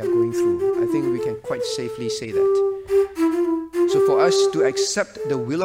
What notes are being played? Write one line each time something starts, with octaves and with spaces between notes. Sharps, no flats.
G4
F4
F4
G4
F4
E4
F4
A4
B4
B4
A4
G4
G4
E4
F4
E4
F4
G4
A4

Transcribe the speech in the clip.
are going through. I think we can quite safely say that. So for us to accept the will